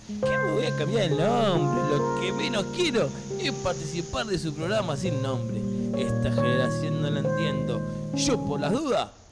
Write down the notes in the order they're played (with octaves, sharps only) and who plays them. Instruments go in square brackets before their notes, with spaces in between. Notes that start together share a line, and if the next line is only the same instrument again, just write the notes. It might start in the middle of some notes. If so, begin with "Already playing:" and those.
[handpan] G#3
C#3 C5
C#3
C#3
C#3
C#3
C#3
C#3 G#4
G3
C#3
C#3 F4
A#3
C5
C#3
A#3 A#4
G3
G3
A#3
A#3
A#3
G#3
C#3
G#3
C#3 G4
C#3
C#3
C#3
C#3
C#3
G#3
G#3
C#3
A#2 C#5
A#3
G3
A#2 C5
A#2
A#2
G3
G3
A#3
A#3 C#5
A#2
A#2
D#3 C#5
D#3
D#3
D#3
D#3
G#3
D#3 C5
G#3
D#3
D#3
D#3
D#3
D#3 C#4
C3
G3
C3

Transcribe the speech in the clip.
¿Qué me voy a cambiar el nombre? Lo que menos quiero es participar de su programa sin nombre. Esta generación no la entiendo. Yo, por las dudas,